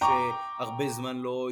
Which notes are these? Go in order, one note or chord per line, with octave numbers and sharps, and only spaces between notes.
G5 A#5 C#6 D6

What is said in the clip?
שהרבה זמן לא